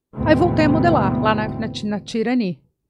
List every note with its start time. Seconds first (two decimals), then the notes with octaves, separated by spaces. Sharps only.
0.17 D2 G#2 B2 E3 B3 C4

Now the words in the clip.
Aí voltei a modelar lá na, na, na Tirani.